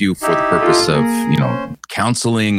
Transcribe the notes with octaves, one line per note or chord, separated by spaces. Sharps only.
D#4 E4 G4
F4 A4
A#3 G#4 A#4
C#4 C5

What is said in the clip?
you for the purpose of you know counseling